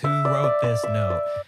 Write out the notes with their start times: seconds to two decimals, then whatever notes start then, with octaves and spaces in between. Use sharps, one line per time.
0.04 E5
0.25 D5
0.44 D5
0.64 D5
0.84 E5
1.10 D5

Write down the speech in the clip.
Who wrote this note?